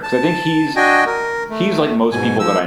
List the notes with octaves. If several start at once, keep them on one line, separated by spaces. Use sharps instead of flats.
A5
D4 F#4 D#5 G5 G#5
A#4
A3
G#2 B2 G#5
F3 E6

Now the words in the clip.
Because I think he's he's like most people that I